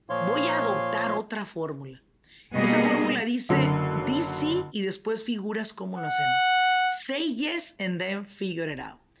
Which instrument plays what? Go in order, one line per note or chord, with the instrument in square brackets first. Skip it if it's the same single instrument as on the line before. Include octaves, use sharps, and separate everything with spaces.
[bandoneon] A#2 F3 C#5 F5 C6
[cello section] B2 G3 A#3 B3 G#4 D#5
[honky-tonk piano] F#1 D3 F#3
[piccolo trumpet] F#5